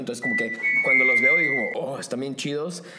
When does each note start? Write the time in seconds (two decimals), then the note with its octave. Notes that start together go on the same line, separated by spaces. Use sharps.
0.23 B6
0.62 C#7
0.89 C7
1.17 C7
1.42 B6